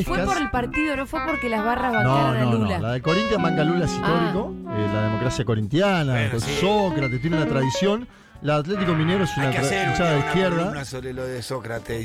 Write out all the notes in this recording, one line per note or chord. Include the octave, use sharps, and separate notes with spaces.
C3
G4
C2
C5
C4
C#5
D4
G3
F#5
D#4
B2
C#5
F#3 C4 F#5
G#4
E4
D2
A4
A5
D#4
C7
D#4
A#3
A#5
C#5
G#2 C3 D#5
G#5
G4 F5 F#5
G5
A4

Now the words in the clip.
Pero fue por el partido, no fue porque las barras bancaran no, a no. Lula. La de Corinthians banca Lula es histórico. eh, la democracia corintiana, Bueno, con sí. Sócrates, tiene una tradición. La Atlético Minero es una Hay que tra- hacer un hinchada día de una izquierda. columna sobre lo de Sócrates.